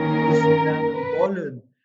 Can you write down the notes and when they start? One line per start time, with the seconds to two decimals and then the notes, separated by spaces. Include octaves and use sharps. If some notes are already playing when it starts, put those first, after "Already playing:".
Already playing: D#3 A#3 C#4 A#4
0.93 B4